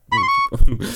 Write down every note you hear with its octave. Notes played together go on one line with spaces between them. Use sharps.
B5
C#6
C6
C#6